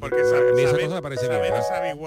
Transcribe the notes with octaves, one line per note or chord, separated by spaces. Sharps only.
F#4 B4
F#4 B4
B4 D#5
C#5 F#5
D#5 G#5
C#5 F#5